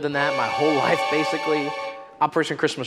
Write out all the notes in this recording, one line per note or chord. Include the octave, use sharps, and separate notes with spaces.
C#5 D5 G5 A5 C#6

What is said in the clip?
than that, my whole life basically. Operation Christmas